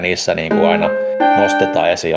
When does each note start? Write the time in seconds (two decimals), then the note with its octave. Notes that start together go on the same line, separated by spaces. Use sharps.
0.51 G#3
0.84 C5
1.20 D4 G5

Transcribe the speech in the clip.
niissä niin kuin aina nostetaan esiin,